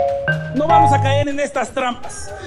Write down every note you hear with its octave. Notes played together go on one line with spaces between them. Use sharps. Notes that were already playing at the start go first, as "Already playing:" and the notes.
Already playing: C#5 F5
D#3
G#2 F5 G#5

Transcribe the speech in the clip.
no vamos a caer en estas trampas.